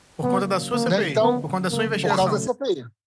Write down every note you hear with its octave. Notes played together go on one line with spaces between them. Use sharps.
C#3 F#3 A#3 B3
D3 F3 A3 A#3 C#4
D3 F3 A3 B3 C#4
C#3 F#3 A3 A#3
C#3 F#3 A3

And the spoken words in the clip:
Por conta da sua CPI? Né? Então, por conta da sua investigação? Por causa da CPI.